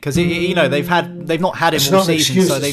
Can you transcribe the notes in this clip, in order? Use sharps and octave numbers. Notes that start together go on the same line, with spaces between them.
F3